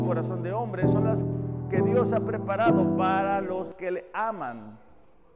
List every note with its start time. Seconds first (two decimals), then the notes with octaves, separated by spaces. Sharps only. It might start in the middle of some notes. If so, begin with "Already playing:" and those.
Already playing: B2 A3 E4
0.82 E2 B2 G3 D4
1.74 A2 E3 G3
2.66 G2 E3 B3 E4